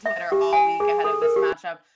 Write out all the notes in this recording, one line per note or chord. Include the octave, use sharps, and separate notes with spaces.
E5
G4
G#5
G#4
A4
A#4
G4